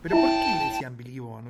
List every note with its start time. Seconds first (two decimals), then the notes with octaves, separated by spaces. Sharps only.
0.12 E4 E5 G5 A5